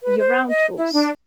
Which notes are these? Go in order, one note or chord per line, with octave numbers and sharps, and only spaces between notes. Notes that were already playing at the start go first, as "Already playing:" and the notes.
B4
C5
D#5
E4
D4